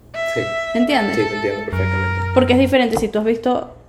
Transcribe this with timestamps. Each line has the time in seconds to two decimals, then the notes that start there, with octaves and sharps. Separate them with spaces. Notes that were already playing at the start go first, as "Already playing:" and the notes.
0.15 E5
0.92 A4
1.73 F#2 A#4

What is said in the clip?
Sí, ¿Entiendes? sí, te entiendo perfectamente. Porque es diferente si tú has visto